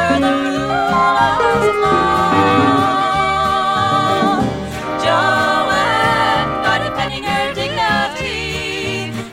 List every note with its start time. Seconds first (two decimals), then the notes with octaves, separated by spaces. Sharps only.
0.09 C#4
0.69 G5
0.93 C6
1.17 A#5
1.40 A#4
1.62 G#4
1.92 F3
2.31 G2
2.57 C#3
3.76 G2 G#5 G#6
3.91 D3 D5
4.06 E4 G4
4.22 G3 A3 D4
4.36 A#2 G3 C4 G#4
4.80 C4 D#4 G4 D5 F5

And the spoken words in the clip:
the ruler.